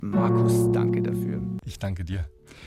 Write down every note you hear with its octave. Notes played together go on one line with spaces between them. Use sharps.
A#2 F#3 A3 F#4